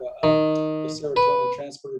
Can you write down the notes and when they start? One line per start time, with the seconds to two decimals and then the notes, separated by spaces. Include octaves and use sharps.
0.23 D#3
1.16 B4